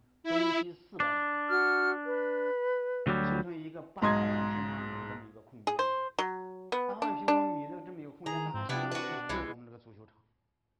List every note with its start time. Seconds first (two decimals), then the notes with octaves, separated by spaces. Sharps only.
0.24 E4
1.00 D4
1.49 F#4 F6
2.06 B4
3.07 D2 F#3 G3
4.02 B1 G#2 D#5 C6 D#6 G#6
5.67 G#4
5.79 C5
6.19 F#3
6.72 B3
7.02 D4
7.28 D4
8.26 D#3 G#4 A#5
8.54 G#2 C4
8.69 C3 B3 D4 E4 G4
8.91 F#4 B4
9.29 C2 E3 G#3